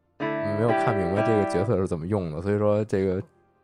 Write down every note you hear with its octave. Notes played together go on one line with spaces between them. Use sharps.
D3 A3 E4
G3 E4 G4
G3 E4 G4